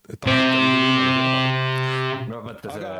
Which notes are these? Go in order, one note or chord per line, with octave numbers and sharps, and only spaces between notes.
C3 C5